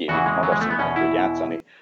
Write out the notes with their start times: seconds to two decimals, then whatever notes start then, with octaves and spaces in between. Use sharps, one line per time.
0.08 E2 C#3 E3 F#4
0.26 G#3
0.43 F#3
0.52 G#3
0.61 A3
0.70 B3
0.79 E2 B2 C#4
0.96 E4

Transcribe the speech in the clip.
évig magas szinten tud játszani,